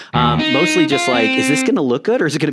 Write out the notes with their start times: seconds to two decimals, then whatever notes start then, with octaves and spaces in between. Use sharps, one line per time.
0.15 D#2
0.39 D#4
0.92 F4
1.14 C4